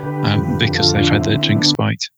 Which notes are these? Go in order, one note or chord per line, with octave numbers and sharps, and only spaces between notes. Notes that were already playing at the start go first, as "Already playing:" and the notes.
Already playing: D3 G4 B4
F2
D3 F4 A4
D4 F4
D3 C4 E4
C4 E4
B3 D4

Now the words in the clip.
um, because they've had their drink spiked.